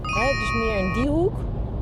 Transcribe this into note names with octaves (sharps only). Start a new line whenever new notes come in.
C#6 D#6 A#6 D7 D#7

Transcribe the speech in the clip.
Hè? Dus meer in die hoek.